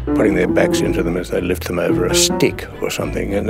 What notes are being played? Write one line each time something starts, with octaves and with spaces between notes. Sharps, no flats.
D3
D#3
E3
F3
E3
E3
F3
F#3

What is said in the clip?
Putting their backs into them as they lift them over a stick or something and,